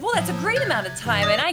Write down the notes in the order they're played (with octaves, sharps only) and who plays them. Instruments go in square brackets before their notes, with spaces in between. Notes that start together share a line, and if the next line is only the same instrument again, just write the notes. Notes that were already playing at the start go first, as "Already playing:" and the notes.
[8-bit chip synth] A2 F3 F#3
[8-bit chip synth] C3 [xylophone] F#6 G#6 A6
[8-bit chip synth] G2 C3 E3
[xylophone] D5 D#6 A#6